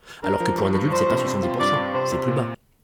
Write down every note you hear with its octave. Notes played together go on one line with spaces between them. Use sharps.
D4 A#4
F3
G2
G2
F3 C5
C3
C4
F4
G2 D5
C4
C3 C5
C3
A#2